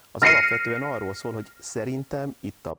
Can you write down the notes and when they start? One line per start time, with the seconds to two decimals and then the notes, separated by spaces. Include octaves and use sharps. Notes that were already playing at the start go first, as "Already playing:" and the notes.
0.22 F6 A#6 C7 C#7 D#7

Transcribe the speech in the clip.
az alapvetően arról szól, hogy szerintem itt a